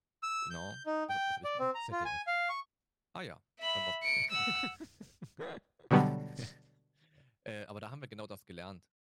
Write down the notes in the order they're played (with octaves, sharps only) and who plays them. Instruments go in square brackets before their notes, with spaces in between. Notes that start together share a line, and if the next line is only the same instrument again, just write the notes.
[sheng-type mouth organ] E6
G6
D#4
G5
D5
C4
A#5
F4
G#5
F5
C#6
[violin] E5 B5
C#7 D7
F#5 E6
[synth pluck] B2 D3 F#3 G3 B3